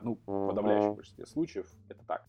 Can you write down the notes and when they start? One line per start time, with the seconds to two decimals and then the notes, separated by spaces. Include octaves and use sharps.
0.28 G2
0.63 G#2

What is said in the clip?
Ну, в подавляющем большинстве случаев это так.